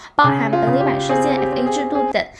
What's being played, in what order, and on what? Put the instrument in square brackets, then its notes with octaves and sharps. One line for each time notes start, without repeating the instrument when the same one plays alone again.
[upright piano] C#3 [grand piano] G#4
[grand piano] F4
[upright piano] C#3
[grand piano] G4
[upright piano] C4 [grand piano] G#4
[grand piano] G4
[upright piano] C4
[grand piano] G#4
[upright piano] C4 [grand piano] G#4